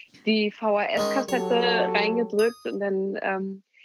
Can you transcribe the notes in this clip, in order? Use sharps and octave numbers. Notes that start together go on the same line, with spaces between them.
D#3 G#3 C#4
F#3 G4 A4 C#5
D#6